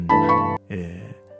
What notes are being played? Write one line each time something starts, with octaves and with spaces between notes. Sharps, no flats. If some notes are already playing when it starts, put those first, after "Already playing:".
G2 E3 A3 A5 B5
B5 C#6